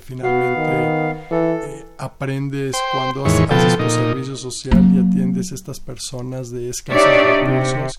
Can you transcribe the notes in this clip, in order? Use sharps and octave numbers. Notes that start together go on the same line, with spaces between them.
B3 F#4 F5
D#3
E3 A4
C5 G5
D#2 G#2 E3 C#5
B2 F3 A4 G5
A#2 D#4
F#3 A#3
D4 D#4 G4 C#5 D5 E5
C3